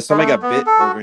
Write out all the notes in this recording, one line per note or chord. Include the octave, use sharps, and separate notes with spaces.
G#3
A3
B3
A4
F#4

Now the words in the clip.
somebody got bit over